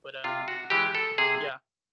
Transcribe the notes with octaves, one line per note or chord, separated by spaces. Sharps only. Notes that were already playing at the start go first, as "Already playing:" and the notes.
C3 F4
F#4
E3 G#3 G4
A4
C3 G#4